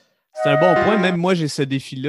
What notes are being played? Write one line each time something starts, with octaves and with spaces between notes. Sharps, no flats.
D#5 F#5
G3 F4